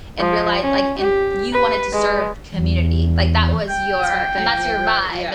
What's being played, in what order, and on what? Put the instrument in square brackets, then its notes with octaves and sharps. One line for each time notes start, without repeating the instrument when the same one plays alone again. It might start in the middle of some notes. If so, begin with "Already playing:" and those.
[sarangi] F3
C#4
G4
B4
G#3
[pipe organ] E2
G5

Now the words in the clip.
and realized like and you wanted to serve community. Like that was your That's and that's your really, vibe yeah.